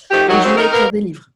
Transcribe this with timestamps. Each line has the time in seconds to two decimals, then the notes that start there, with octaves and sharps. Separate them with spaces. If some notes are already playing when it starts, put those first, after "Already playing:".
0.11 D#3 F3 A3 G4
0.28 D#3 F#3
0.43 C#3 F#3 C4
0.57 D#3 A#4
0.72 A#3 B3 A#4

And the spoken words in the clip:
et je voulais écrire des livres.